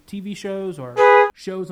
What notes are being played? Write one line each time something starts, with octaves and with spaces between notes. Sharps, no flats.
G#4 B4